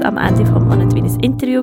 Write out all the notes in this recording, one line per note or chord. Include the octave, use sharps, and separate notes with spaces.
F1 A#1